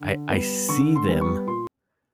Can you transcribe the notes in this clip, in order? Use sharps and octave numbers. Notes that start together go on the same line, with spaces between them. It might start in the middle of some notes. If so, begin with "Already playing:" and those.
Already playing: D3
G3 B3
D3 C#6
C6
G3 B3
C#6
A#2 C6